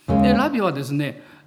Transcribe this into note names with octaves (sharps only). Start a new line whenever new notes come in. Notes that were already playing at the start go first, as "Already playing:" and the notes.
D#2 C#3 G#3